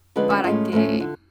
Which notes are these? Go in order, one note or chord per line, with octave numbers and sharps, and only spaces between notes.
D3 F3 G#3 C#4 B4
C#4
A2 G#3 C#4 F4
A2 F3 A3 C#4
D3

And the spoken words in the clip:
para que